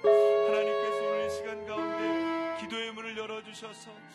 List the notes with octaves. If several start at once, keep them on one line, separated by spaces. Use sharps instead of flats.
G#4 C#5 E5
E4